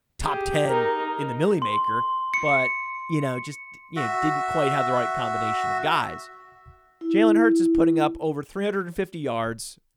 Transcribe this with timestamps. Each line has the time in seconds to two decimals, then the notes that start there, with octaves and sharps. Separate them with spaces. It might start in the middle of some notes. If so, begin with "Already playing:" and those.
0.23 G4 G#4
0.67 D#4 A#4
1.62 C6
2.34 C#7
3.96 F#4 E5
7.01 E4